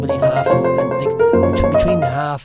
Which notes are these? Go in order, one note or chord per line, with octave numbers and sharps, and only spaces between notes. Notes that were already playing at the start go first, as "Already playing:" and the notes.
Already playing: F2 C#3 A3 C4
C#5
D#5
F5
C5
C3 F3 A3 C#5
C5
C#5
C5
A4
A#4
F#2 F3 A#3 C5
C#5
C5
C#5
D#5
D#5
F5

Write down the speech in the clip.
believe half them, and like between half